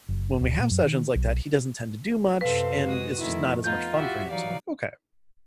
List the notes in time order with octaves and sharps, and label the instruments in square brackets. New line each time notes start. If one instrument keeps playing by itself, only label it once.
[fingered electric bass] F#1
D1
A#2
F#2
D#3
B1
[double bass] F#2 C3 [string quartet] C4 A4 C5 [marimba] B4 [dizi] F5
[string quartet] G#3 F#4 D#6
[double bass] F2 A3 [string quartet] D#3 [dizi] E4
[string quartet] B3 D#4 [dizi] F4 [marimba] G6
[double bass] E4 [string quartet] F#4 G4 E5
[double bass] E3 F#3 [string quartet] D#4 D5 [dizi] F5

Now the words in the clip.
when we have sessions like that he doesn't tend to do much and it's just not as much fun for him. So i'm like okay